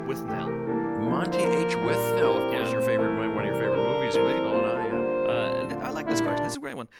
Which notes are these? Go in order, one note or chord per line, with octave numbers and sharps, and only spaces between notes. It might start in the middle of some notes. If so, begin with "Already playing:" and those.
Already playing: E3 A3 E4 G4
C3 E3 A3 G4
A#4
E3 G3 A#3 D4 A4
D3 F3 A#3 E4
C5
F3 A#3 F4 A#4
A#2 G3 D4 F4
G3 C4 E4 G4 A#4
A#2 A3 C4 C5
E3 A3 E4 A4 A#4
C3 E3 G3
C5
G3 D4 A4 A#4
E3 G3 C4 E4 A4 A#4
G3 A#3 F4 C5
A4
A#4
D3 G3 A#3 F4 C5
A#2 G3 C4 F4 A4
D3 A3 D4 F4
A#2 G3 A#3 D4 E4 F4
D4